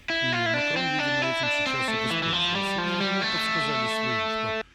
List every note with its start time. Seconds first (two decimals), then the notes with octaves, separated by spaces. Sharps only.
0.10 E4
0.32 F4
0.46 E4
0.54 D4
0.76 C4
0.99 D4
1.22 E4
1.43 D4
1.66 C4
1.88 A3
2.11 E3
2.23 E3
2.33 F3
2.55 G3
2.78 F3
3.01 G3
3.22 A3